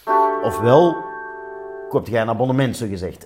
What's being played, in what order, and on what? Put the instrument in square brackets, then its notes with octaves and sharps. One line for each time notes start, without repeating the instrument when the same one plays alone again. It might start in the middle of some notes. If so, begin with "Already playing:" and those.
[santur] A3 D4 F#4 G4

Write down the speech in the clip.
Ofwel koopt jij een abonnement, zo gezegd.